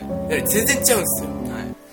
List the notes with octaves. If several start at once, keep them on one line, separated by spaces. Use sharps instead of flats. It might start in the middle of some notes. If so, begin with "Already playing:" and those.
Already playing: C#2
F2 C#5
C3 B4
C5
F2
C5
C#2 C#5
C#3
C#2
B2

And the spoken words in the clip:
だから全然ちゃうんですよ。はい。